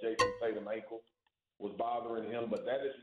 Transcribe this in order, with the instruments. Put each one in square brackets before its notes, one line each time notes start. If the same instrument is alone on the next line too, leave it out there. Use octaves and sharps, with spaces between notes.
[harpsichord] B4 A#5 C6